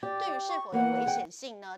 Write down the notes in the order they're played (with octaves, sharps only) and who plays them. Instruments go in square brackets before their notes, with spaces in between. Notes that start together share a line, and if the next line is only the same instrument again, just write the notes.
[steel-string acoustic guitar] G4 [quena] D5
[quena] C#6
[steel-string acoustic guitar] E3 A#3 B3 [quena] F#5
[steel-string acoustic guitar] G#4 G5